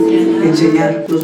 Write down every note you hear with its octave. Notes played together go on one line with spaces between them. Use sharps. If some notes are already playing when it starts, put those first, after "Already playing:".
Already playing: E4 A4
E4
E4
E4
A4
D5